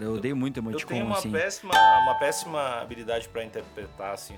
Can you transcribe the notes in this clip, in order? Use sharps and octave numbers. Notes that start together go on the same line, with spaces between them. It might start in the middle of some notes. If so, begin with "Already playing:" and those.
G5 A5